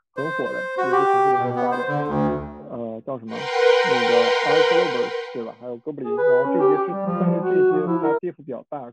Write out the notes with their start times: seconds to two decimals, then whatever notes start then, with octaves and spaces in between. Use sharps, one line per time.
0.17 C5
0.45 C5
0.78 F#4
0.92 G4
1.39 B2
1.55 B3
1.72 C5
1.88 D3
2.08 D2
3.26 A#4 B4 F#5 G5 C6
6.04 G#4
6.18 B4
6.44 C#4
6.60 G4
6.76 G4
6.92 G3
7.06 F3
7.27 G3
7.42 F#4
7.72 F3
7.87 E4
8.03 A#4